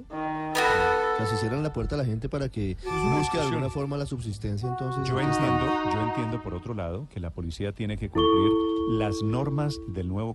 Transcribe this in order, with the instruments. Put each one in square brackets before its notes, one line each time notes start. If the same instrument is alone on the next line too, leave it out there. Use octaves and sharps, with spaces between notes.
[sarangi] D#3
[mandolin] B3 D#4 F#4 [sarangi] A4
[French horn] F#4 [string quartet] A5 D6
[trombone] F#4
[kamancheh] D#4
[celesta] E4 A4 C#6 G7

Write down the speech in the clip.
O sea, si cierran la puerta a la gente para que busque de alguna forma la subsistencia, entonces... Yo ¿en qué entiendo, estamos? yo entiendo por otro lado que la policía tiene que cumplir las normas del nuevo